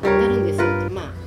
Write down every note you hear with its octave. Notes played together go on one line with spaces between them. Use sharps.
G2 G3 A#4 C#5
F4 A#4 B4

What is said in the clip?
なるんですよってまあ